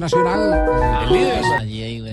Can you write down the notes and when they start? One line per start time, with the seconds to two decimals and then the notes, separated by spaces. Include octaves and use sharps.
0.13 B4
0.35 D#4
0.52 G5
0.67 B4
0.81 A5
1.10 F#4
1.43 A#5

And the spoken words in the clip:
Nacional. eh, El líder.